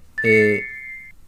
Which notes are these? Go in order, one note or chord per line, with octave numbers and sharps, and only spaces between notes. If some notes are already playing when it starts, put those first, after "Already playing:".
A6
C#7
C7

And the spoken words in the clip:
it